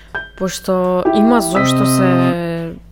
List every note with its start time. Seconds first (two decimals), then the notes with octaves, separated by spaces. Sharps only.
0.15 G6
1.05 E4 G4
1.55 C3 C4 D#5 E6 B6